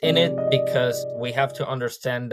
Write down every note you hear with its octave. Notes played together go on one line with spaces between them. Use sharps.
C3 F3 G#3 C4 D#4 D5
D#5
D5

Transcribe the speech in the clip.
in it because we have to understand